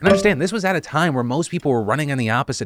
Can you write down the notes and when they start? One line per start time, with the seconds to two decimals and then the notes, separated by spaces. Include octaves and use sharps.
0.07 G2 D5